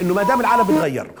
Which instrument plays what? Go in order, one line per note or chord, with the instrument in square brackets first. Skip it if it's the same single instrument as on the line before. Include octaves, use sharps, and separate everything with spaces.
[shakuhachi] B5
B5
D#4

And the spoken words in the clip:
إنه ما دام العالم بتغير